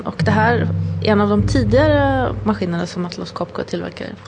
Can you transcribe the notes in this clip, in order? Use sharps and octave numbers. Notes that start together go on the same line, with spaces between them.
G2 D3 E3
A#1 G2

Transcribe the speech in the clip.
Och det här är en av de tidigare maskinerna som Atlas Copco tillverkade.